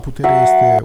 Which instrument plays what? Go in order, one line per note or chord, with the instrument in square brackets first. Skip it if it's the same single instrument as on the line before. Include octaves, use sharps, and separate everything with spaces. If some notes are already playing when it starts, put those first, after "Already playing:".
[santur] F#3 E5 F#5